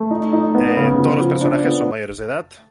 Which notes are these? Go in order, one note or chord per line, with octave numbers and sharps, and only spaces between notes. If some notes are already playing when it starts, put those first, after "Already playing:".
Already playing: A3
D#4
D#4
B3
C#3
F3
F3
D4
B3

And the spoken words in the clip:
Eh, todos los personajes son mayores de edad.